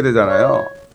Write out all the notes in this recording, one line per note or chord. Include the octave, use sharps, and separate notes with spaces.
A4
G#4
C#5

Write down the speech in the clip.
되잖아요.